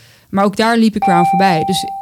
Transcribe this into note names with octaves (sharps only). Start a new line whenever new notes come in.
G5